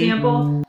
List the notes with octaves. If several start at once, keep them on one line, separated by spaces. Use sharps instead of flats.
D3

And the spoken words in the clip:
example.